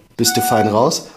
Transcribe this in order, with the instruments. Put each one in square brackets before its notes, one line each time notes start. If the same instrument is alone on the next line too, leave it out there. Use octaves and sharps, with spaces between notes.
[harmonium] F#5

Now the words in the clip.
bist du fein raus.